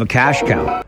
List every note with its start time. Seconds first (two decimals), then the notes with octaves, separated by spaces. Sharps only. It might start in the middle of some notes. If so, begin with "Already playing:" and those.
0.25 B4 C#5 F5 G5 A5 A#5
0.40 A#3 B3 E4 F4 A#4
0.54 D4 F#4 G4 A#4
0.67 F#5 B5 E6 D#7